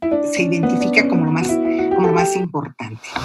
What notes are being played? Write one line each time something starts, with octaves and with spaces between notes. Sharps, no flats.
E4
D4
C#4
B3
D4
C#4
B3
F#4
E4
E4
F#4
G4
A4
G4